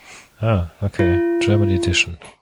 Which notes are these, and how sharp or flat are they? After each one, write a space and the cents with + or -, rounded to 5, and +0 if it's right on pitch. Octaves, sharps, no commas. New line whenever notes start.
F4 -40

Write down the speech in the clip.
Ah, okay. German Edition.